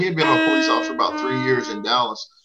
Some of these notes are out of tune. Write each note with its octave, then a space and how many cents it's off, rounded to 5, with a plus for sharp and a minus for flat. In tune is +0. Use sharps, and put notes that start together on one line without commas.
D#4 +45
D#4 -40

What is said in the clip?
He had been on a police officer about three years in Dallas.